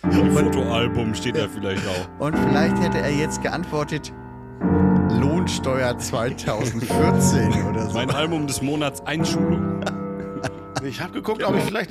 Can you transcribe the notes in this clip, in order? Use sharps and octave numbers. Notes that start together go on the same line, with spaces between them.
F2 D3 G3
C2 B2 G3
F#1 F2 D3 F3 A#3
G1 F2 C#3 F#3 A#3
G2 E3 G3
C3 D#3 G#3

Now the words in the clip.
Die Fotoalbum steht da vielleicht auch. Und vielleicht hätte er jetzt geantwortet, Lohnsteuer 2014 oder so. Mein Album des Monats Einschulung. Ich habe geguckt, ob ich vielleicht